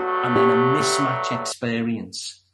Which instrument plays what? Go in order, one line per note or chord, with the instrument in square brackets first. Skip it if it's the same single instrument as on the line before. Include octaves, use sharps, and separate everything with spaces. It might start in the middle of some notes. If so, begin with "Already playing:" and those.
Already playing: [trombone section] G2 F#3 A3 [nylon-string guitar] F#4
[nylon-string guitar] G4
G4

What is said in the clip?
and then a mismatch experience.